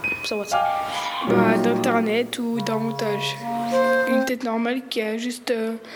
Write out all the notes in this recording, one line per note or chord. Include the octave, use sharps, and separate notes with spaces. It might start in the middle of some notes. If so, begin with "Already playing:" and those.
D#7
D#5 F5 G5 G#5 D6 F6
A#2 F#3 G3 D#4 F4 G4
C#3
A#3
C5
C4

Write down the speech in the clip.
sur WhatsApp. Bah, d'internet ou d'un montage. Une tête normale qui a juste euh,